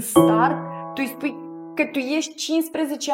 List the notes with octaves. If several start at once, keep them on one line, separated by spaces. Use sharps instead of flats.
E3 E4 C5 C#5 C#6 G7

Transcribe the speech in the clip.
start, tu îi spui că tu ești 15